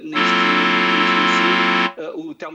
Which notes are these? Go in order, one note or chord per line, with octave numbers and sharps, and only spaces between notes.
F#3 A#3 C4 E4 F4 A4